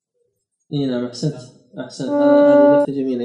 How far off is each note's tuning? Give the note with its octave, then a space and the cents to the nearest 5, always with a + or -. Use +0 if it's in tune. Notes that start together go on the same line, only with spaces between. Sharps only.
D4 -25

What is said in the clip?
إي نعم أحسنت. أحسنت. هذا هذه لفته جميلة.